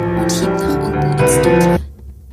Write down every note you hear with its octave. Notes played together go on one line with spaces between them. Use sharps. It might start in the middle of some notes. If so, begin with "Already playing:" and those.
Already playing: A1 F3
A2
G3
D3
D2
C2 B4
F3